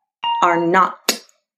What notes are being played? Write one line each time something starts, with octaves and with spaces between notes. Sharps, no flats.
A#5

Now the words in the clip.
are not